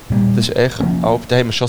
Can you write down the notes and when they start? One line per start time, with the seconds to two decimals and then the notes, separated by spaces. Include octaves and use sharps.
0.10 A#2 G3 A#3
0.80 F3 A#3 C#4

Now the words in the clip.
Das ist echt... Auch, den haben wir schon